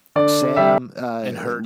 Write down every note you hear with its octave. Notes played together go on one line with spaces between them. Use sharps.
D3 D5
G3 E5